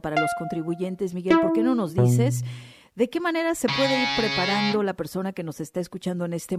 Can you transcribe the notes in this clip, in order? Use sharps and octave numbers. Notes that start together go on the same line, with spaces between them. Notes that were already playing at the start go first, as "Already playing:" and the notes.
F5
E4
B2
C#3 C#4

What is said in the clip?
para los contribuyentes, Miguel. ¿Por qué no nos dices de qué manera se puede ir preparando la persona que nos está escuchando en este